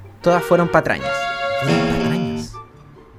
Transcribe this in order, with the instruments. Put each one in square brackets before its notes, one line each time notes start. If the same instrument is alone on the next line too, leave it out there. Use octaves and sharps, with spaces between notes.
[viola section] F#4 G4 A#4
C#5 F5
[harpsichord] E2 A#2 C4
D#2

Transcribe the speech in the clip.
Todas fueron patrañas. Fueron patrañas.